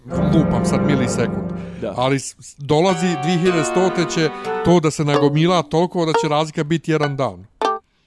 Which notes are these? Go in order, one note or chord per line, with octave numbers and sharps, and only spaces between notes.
G#1 D2 F3 G3
F#3 G4 F#5
A#3 D#4 F4 F#4 A4
G3 B3 F#4
F#3 A4
D3 C#5
A#4
F#5
A3 G4